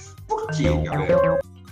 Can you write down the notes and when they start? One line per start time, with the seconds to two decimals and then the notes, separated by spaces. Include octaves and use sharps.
0.49 D#3
0.64 D#2 C5
0.92 D#2 D3
1.09 F3 C5 C#5
1.24 E3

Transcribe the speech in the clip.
Por quê, galera?